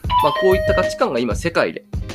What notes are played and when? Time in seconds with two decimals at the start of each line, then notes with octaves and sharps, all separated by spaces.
0.11 B5
0.20 A5
0.28 C6
0.36 D#5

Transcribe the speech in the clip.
まあ、こういった価値観が今世界で